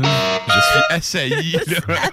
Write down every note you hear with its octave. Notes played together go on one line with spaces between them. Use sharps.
A#4 E5
D#5 F5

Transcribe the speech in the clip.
ouais. Je suis assailli, là.